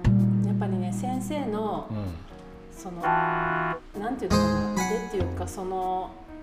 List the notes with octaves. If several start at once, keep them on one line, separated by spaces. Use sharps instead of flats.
A#2 G3
E3 F4 F#4 G5 A5
D#2 A2 E3 G#3 G#4 C5
F#3 F#5 G#5 B5
F2